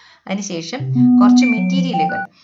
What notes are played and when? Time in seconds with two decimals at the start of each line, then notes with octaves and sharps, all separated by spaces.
0.79 C3
0.95 B3
1.23 B3
1.42 D7
1.57 F#3
1.76 F3
1.93 G5
2.09 F#6